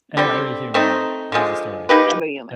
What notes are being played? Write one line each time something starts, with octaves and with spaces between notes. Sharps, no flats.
D3 G3 C4
A3 C4 D#4
D3 F3 G#3
A#3 D#4 G4 B4